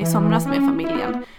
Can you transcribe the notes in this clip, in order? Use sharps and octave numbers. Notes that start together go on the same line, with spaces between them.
E3
C#4
E4
B3